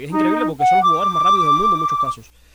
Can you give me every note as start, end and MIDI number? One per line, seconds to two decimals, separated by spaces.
0.10 0.46 63
0.60 0.80 78
0.82 2.09 86